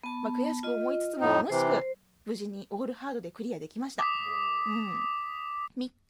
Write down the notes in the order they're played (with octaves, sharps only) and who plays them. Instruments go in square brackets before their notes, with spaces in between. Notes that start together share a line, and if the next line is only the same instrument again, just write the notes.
[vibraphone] B3 A5
F4 D#5
[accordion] F2 A2 D#4
[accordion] C3 E3 [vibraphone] C5
[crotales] D6 D#6 B6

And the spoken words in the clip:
まあ、悔しく思いつつも楽しく、無事にオールハードでクリアできました。うん。3日